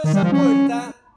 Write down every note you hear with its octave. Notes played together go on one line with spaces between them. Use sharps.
D#3
G3
F3
C#4